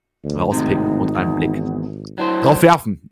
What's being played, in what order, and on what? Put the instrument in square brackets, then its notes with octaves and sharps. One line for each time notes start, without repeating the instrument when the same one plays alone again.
[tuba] D2
[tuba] G#1 [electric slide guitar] A2 C3 [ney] D#4
[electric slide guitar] E2
[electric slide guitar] F#3 D4 C5 [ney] E4